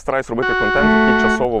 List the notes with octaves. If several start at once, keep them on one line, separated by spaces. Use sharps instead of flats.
F#4
A3